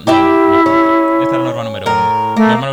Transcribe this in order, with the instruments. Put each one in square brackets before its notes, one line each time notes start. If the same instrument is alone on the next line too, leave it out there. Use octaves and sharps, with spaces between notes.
[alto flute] E4 [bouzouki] G4 E5 G5
[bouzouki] C#4
A2 A#4
[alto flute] A3 [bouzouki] A#3